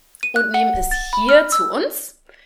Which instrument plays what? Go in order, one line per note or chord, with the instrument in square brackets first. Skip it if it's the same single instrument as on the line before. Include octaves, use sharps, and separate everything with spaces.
[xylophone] D#7
F#6
F#5
A6
B5
F6
E6